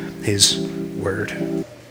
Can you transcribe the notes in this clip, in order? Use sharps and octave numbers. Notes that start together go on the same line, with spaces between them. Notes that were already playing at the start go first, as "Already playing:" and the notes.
Already playing: E3 G3 C#4 E4 G4
E3 G3 C#4 E4 G4
E3 G3 C#4 E4 G4